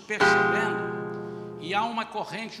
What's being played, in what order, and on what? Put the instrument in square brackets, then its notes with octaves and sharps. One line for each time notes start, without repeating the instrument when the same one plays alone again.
[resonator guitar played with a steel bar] B2 F3 G#3 G4